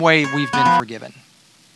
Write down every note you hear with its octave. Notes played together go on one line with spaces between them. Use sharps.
C#5
B3
F3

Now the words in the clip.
way we've been forgiven.